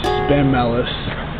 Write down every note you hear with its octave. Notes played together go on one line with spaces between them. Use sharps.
F#4 G#4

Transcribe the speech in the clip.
Spam Mellis,